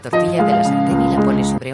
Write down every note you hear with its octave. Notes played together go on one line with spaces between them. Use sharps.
F3 D#5
G#3 F5
F5
C#3
C#2
G#3